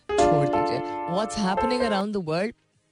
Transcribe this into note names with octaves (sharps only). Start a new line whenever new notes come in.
G#4
D4 F4
F4 A4
A4 C5
C5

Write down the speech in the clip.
छोड़ दीजिए। What's happening around the world